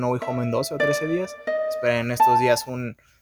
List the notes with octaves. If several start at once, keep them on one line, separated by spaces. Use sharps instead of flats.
E5
D5
D#5
A5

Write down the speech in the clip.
No Way Home en 12 o 13 días. Esperen estos días un